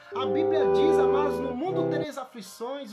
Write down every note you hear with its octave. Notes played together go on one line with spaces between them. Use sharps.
G#2 G4
E2 B4
C3 E3